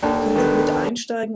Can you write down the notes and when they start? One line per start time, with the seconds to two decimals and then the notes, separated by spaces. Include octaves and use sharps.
0.02 D#2 D3
0.36 D#3 B3